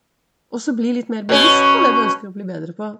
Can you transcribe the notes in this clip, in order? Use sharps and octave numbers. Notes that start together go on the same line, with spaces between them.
B2 C#4